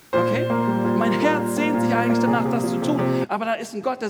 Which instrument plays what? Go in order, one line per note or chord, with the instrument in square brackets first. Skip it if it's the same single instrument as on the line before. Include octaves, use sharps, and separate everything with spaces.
[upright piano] A#2 C5
A#2
A#3
G3
A#2
A#3
A#2 A#4
A#2
A#3
A#2
A#3
A#3
C3 G#4
C3
F3
C3
C3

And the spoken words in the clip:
Okay? Mein Herz sehnt sich eigentlich danach, das zu tun, aber da ist ein Gott, der